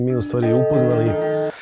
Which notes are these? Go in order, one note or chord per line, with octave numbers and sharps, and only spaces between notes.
D4
A4 D#5 G5
D#3 D4
D#3
D#3 A4 D#5 G5
D#3